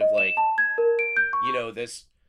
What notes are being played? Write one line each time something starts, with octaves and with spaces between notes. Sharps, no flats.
D#5
E7
A5
G#6
A#4
D7
G6
C#6